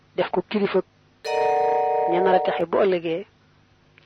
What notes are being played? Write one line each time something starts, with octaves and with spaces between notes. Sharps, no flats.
A4 A#4 D5 D#5 F#5 A#5